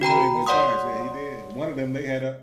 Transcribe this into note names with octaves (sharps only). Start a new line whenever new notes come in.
F#4 G5 A#5 B5
C#5 D5 F#5 C6 D#6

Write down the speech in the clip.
beat New England twice. you Yeah, he did. One of them they had a